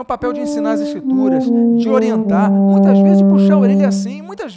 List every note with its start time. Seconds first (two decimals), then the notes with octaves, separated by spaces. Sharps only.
0.23 D4
1.04 C4
1.44 A#3
1.84 A3
2.25 G3